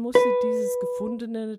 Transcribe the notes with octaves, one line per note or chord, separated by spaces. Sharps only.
B4